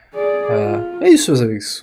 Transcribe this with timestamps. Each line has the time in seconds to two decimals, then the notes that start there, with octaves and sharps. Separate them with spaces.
0.14 G#4 D5
0.63 F4